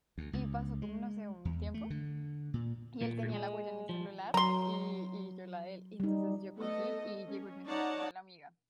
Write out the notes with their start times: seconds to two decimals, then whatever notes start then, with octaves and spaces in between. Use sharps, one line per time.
0.18 D2
0.33 C#2
0.82 G#3
1.45 E2
1.74 A3
1.90 D3
2.54 A#2
3.02 A#2
3.34 G#3
3.89 F3
4.34 F#3 A#5 C6
6.00 G3 D#4
6.56 A3 B3 A4 D#5
7.26 C#4
7.66 D#4 C#5 D5 F#5 A5 A#5